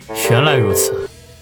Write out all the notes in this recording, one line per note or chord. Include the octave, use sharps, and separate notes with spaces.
A2
A#2 G4 A4
B2 G4 A4
C3 G4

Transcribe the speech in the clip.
原来如此。